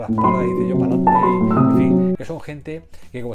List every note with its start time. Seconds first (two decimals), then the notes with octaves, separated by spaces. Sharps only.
0.08 A2
0.18 B5
0.24 F#3 C6
0.40 B2
0.57 F#3
0.74 C3
0.90 F#3
1.07 B2 A5
1.15 B5
1.23 F#3 C6
1.40 A2
1.51 E6
1.56 C3 D#6
1.74 F#3
1.90 F#3